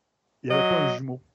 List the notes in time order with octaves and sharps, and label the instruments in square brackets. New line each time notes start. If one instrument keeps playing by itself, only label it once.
[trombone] F#3 [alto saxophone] D#5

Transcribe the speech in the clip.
il n'y avait pas un jumeau.